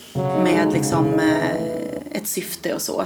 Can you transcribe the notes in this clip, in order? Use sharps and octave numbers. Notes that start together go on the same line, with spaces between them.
C#3 F#3
D#4
G#3
C#3
C#3
D#4
E3 E5
B4
E4